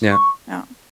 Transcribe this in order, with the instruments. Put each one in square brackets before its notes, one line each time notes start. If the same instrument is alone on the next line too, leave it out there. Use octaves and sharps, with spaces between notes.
[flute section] C#6